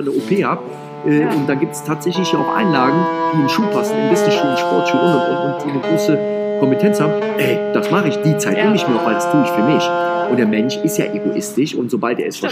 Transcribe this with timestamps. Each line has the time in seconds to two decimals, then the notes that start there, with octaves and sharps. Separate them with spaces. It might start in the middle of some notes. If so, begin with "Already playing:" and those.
0.18 A2
0.42 B2
0.67 D3
2.14 E3
3.62 G#3
3.86 A3
4.11 G#3
4.35 F3
5.58 D3
5.66 E3
5.75 F3
5.83 G#3
7.21 A3
7.30 G#3
8.77 F3
8.87 E3
8.97 F3
10.25 G#3
10.35 A3
10.46 G#3